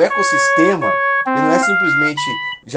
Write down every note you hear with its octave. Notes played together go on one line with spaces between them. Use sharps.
C#5
C#5
C4
F5
B5